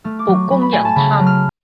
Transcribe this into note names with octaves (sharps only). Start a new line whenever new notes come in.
A3 F6
D6
F#3
C#6
F#3 B5
B5
A3 G#5
A5
C#3 B5
F6
F#3
F6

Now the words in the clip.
不供养他，